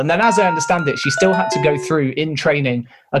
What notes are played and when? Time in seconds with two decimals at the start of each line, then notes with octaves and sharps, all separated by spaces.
0.23 A#5
0.36 F6
0.79 F6
1.04 F#6
1.18 E5
1.33 A5
1.52 F#4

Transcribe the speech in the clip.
And then, as I understand it, she still had to go through in training a